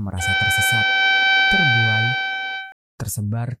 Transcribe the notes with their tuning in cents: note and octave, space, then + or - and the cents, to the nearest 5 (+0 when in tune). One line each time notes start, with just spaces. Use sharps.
G5 -30